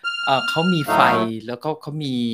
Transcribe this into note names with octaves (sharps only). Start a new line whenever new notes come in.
F6
A2 F#3 A3 D#4 F5